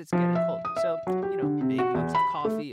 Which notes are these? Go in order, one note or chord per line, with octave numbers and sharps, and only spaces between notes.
F3
E5
D#6
E5
F#3
G4
D3
C3
F#4
E2
B5
A3